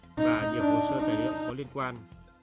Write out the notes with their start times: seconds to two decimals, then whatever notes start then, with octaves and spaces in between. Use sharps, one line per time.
0.18 D#4
0.60 D4
1.01 D#4